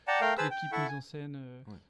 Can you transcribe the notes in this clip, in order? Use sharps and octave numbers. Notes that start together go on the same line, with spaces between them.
D5 F#5 G5 A5 A#5
A3 A#4 F5 G5
G#4 B4 C5 A5 B5 E6
G5
E4 A4 E5 F#5 C#6
G#5